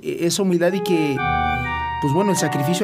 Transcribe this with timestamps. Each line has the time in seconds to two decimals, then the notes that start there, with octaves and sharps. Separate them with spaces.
0.71 G#4
1.17 D#2 B2 F#5 G5 D6
1.65 A#5
2.37 D4 F#4